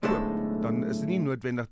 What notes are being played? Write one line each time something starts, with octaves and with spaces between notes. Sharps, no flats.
B1 A2 D3 G#3 A4 C5